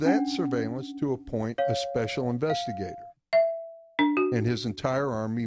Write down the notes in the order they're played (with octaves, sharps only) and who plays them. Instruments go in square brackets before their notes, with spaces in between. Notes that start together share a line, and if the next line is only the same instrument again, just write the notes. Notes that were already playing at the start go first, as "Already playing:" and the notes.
[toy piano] C#4 D4 F#5
[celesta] C#5 F5
F5
[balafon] E5
D4
F#4